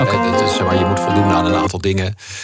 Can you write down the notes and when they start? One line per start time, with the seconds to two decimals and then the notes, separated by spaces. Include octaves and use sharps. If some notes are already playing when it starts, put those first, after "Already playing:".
Already playing: C5
0.13 A#3
0.33 C4 G#4
0.52 G#3
0.71 F3 C4
1.10 D#4
1.49 G3 C5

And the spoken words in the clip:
Okay. zeg maar, je moet voldoen aan een aantal dingen.